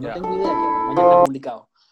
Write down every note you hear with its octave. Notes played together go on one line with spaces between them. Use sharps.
A4
E4
F3